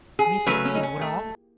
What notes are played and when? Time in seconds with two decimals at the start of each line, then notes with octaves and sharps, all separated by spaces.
0.19 G#4
0.46 C#3 F#3 A3 B4
0.65 C#4
0.75 D#4
0.83 C#4
1.01 A3